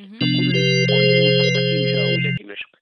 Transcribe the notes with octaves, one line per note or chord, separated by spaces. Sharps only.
C3 F3 B3 D4
G4 B4
G#4 C5
B4
G#4 C5